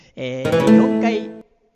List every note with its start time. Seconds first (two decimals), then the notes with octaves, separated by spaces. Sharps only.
0.45 D#3
0.52 E3
0.60 C#3
0.67 A3